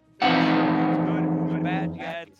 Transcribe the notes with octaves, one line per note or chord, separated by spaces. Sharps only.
F2 E3 C4 D#4 F#5